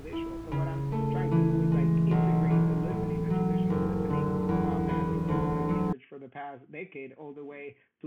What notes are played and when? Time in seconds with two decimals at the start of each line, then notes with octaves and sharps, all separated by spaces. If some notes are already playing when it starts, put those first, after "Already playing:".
0.13 E4
0.52 C#3
0.92 A3
1.31 E3
1.72 G#3
2.11 B1
2.50 E3
2.90 A2
3.30 F#3
3.70 F#1
4.10 D3
4.49 E2
4.89 B3
5.29 D2
5.69 F#3